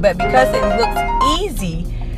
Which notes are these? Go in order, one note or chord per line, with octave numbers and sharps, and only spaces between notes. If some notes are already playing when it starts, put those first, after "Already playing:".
C3 G#3 F5
D#5
C5
D#5
F5
G#5
F5
A#5
C6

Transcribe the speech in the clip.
but because it looks easy